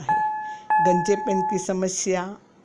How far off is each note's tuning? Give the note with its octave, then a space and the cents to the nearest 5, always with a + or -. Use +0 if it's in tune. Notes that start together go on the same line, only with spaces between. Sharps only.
A5 -45
A5 -45